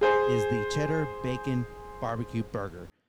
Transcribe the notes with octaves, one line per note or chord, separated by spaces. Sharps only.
G#4 C5 G#5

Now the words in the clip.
is the cheddar bacon barbecue burger.